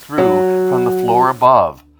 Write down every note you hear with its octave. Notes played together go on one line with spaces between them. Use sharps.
F#3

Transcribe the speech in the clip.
through from the floor above.